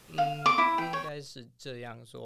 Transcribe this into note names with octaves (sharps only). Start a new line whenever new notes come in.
F5
D6
E4
G5
C#5